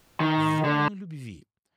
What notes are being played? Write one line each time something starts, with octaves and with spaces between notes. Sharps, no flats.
D#3
D3